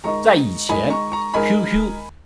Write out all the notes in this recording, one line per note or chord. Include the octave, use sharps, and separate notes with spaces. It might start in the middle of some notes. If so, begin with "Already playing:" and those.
G#3 D#4 A#4 D#5 A#5 C#6
G#3 D#4 A#4 D#5 G#5 B5
A#5 C#6
A#5 C#6
G#3 D#4 A#4 D#5 G#5 B5